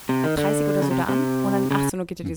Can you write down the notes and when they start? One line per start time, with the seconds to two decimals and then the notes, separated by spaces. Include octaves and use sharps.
0.09 C3
0.24 D#3
0.37 D3
0.81 C#3
0.91 C3
1.09 C3
1.71 C#3